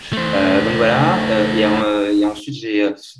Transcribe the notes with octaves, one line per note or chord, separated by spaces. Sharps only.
A3 C5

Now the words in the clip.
Mm. donc voilà, et, et, ensuite j'ai